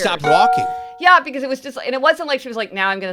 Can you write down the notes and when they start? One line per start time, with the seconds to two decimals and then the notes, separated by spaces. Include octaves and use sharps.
0.24 A#4 F#5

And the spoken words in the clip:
stopped walking. Yeah, because it was just, and it wasn't like she was like, now I'm going